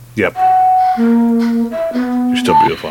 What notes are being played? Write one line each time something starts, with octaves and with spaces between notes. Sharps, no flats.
F#5
A#3
E5
B3
A5